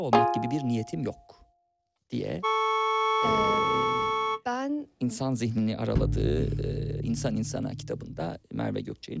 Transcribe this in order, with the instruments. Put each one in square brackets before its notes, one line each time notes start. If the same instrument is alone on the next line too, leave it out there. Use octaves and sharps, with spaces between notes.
[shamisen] F4 G#4
[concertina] A4 C#6
[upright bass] A1 D3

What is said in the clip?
olmak gibi bir niyetim yok diye Ee, Ben insan zihnini araladığı eee, İnsan İnsana kitabında Merve Gökçe'nin